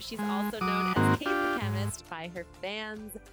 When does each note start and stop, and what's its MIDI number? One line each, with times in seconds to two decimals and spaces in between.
0.19 0.50 56
0.61 0.93 54
0.61 0.93 86
0.61 0.93 87
0.96 1.15 44
0.96 1.15 51
0.96 1.15 58
0.96 1.15 60
0.96 1.15 66
1.26 1.57 62
1.26 1.57 65
1.26 1.57 67
1.62 1.89 44